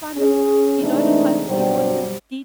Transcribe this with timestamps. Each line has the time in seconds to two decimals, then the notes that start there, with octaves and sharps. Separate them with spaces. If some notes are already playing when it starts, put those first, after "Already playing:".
0.17 C#4 G#4
0.80 C3 E3 G#3 A3 D4 D#4
1.47 G2 B2 F#3 G3 G4 C5